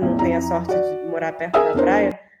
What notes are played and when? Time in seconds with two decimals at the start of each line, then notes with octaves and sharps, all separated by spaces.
0.02 A1 E2
0.19 F2 E4 A#5
0.69 F#4 D5
1.54 G#4 A#4 E5 G#5 D#6 E6
1.74 E2 D4 A#4 C5